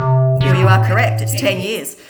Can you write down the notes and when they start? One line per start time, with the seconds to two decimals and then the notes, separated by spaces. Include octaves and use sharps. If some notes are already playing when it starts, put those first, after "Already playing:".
Already playing: C3
0.41 C3
0.52 B2
0.63 A2
1.38 B2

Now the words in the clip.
Well, you are correct. It's ten years.